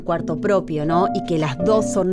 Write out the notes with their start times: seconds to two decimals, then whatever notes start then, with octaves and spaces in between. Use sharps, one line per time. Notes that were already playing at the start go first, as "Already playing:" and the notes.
Already playing: B2 A3
0.18 B2 A3
0.79 D5
0.89 B2 A3 F5
1.60 C#2 B2 A3 D5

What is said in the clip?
cuarto propio, ¿no? Y que las dos son